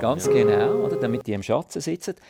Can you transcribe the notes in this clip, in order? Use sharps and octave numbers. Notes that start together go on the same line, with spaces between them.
C3 G3 C4 G#4